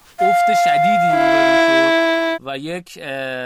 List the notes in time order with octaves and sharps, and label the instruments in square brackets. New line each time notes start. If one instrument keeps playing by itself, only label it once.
[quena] F5
[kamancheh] E4